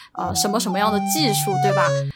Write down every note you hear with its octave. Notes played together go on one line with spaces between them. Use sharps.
E3 F#5
F#5
F#3
A5
G5
G3
D3
C#3 F#5
D5
C#3 C#5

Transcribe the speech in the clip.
呃什么什么样的技术，对吧？